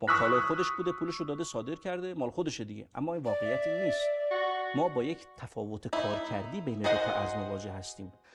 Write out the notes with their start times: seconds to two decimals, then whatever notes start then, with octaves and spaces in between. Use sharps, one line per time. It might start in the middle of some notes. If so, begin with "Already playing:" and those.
0.08 C#6 D#6 E6 F#6 B6
3.25 D5
3.45 E5
4.31 F#4
5.93 D#4 E4
6.84 F#4 G#4 C5 D#5 F#5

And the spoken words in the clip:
کالای خودش بوده پولش رو داده صادر کرده مال خودشه دیگه. اما این واقعیتی نیست. ما با یک تفاوت کار کردی بین دو تا ارز مواجه هستیم.